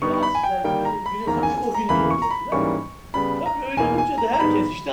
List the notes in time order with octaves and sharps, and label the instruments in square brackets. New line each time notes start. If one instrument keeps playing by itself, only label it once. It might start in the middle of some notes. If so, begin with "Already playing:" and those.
[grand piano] G2 G3 B3 D#4 C#6
C#6
B5
G#5
G5
D#3 G3 A#3 D#4 G5
A#5
B5
E2 D#3 A#3 A#5
G#5
G#5
A#5
E2 C#3 E3 A#3 B5
C#6
A#5
B5
G#2 E3 G3 A#3 C#4 C#6
C#3 G3 B3 B5
A#5
E2 B2 A#3 D#4 G#5
G#5
A#5
A#5
G#2 D#3 G3 B3 D#4 B5